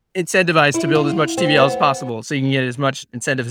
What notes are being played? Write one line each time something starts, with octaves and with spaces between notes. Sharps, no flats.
E4
F4
C4
B3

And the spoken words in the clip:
incentivized to build as much TVL as possible, so you can get as much incentives